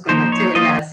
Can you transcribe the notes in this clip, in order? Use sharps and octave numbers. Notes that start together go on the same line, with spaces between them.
F3 A#3 D#4 C5
C#5
F3 A#3 F4 D#5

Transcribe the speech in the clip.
con las chelas